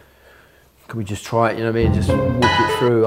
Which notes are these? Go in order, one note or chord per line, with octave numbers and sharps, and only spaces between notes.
C2 F2 C3
F#2 C#3 C5
D#5 G#5 A5 B5 F#6
A4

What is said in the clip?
can we just try it, you know what I mean, just walk it through.